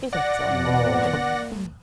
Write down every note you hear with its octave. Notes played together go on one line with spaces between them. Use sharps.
D5 F#5 A#6